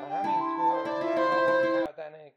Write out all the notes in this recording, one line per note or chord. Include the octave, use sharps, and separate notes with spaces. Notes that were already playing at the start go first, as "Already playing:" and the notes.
Already playing: D4 G4
G5
E4 A5
C6
A5
C5
E4 D5
F4 E5
E4 C5
E4
E4
E4